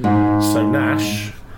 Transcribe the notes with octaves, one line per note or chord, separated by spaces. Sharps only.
G#2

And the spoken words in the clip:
So Nash